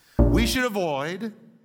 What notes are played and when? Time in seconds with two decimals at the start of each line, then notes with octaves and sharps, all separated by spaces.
0.19 A#1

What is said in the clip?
We should avoid,